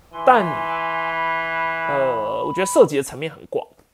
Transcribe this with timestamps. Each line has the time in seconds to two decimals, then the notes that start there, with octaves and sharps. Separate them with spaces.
0.13 E3 G#5 C6
1.12 B5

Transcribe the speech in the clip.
但，呃，我觉得涉及的层面很广，